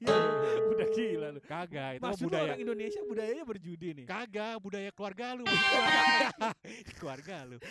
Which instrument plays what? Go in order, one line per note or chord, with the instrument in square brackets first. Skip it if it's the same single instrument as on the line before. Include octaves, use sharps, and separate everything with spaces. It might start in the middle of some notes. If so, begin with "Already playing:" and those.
[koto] G#3 A3
[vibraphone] G#4
[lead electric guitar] G4 [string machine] G5 C6
[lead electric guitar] D#4